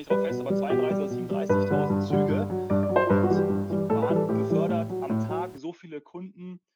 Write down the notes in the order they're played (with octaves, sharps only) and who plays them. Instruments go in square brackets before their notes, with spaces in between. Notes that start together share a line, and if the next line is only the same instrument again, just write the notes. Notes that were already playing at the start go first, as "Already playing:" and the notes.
[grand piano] G3 B4
B2
G3
B2 G4
G3
B2
G3
G2 B4
D3 G3
G2
D3 G3
G2
F#3
G2 D5
D5
F#3
C5
G2 B4
F#4
E3 G3
G4
G2
E3 G3
A2 A4
B4
E3 G3
A4
A2 G4
E3 G3
A2
F#3
A2
F#3